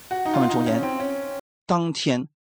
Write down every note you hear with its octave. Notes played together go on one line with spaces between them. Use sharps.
F#4
D#4
F4
D#4
C#4
C4
C#4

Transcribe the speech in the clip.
他们中间当天